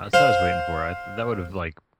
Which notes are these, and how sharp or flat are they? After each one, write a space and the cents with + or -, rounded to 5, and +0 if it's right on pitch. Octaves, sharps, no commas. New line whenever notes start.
C5 +5 F5 +10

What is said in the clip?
That's what I was waiting for. I, that would have like